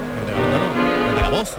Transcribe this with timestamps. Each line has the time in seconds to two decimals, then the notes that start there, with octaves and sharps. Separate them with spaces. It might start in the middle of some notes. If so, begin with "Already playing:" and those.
Already playing: D#3 G#3 B3
0.31 D#3 B3 D4 D#4 G4
0.72 D3 F3 B3 D4 F4 G#4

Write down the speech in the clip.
El de la, claro, el de la voz.